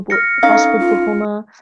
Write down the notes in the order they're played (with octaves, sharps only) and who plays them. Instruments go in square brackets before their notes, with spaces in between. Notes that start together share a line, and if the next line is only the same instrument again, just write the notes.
[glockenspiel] F6 A#6 C#7
[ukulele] C#4 D#4 F5 [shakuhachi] A4
[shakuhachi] F4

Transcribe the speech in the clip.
vastgoed begonnen.